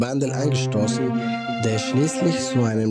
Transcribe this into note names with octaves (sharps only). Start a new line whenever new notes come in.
C3
A#3
F5
C4